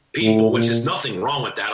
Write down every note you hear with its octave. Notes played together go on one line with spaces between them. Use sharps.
A2
A#2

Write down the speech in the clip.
people, which is nothing wrong with that.